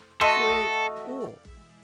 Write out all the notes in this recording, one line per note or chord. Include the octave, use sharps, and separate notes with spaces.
A3 F#4 A4 D#5 A5 C6